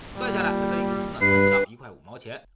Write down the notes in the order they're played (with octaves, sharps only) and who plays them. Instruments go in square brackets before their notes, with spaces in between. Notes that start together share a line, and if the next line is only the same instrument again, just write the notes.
[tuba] A#2 [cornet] G3
[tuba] G2 [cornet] B4 [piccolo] C7